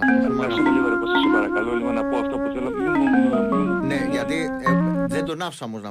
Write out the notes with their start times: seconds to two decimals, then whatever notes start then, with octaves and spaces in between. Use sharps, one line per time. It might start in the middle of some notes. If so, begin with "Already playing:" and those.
0.02 C4
0.08 A#3 C5
0.27 G#4
0.47 F4
0.58 D#4
0.66 C#4
1.15 C#4
1.23 D#4
1.81 C#4
2.66 A#4
2.74 G#4
2.80 F#4
2.87 F4
2.95 C#4 D#4
3.07 C4
3.14 A#3 C5
3.33 G#3 A#4
3.52 F#3 G#4
3.66 F4
3.80 D#4
3.95 C4
4.09 C#4
4.38 C4
4.66 F3 C#4
4.81 D#4
4.95 C#4
5.10 C#4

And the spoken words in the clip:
αυτό το θέμα. Άσε με καθόλου. λίγο ρε Κώστα, σε παρακαλώ λίγο να πω αυτά που θέλω. Μη μου, μη, μη μου, Ναι, μη μου- γιατί ε, δεν τον άφησα όμως να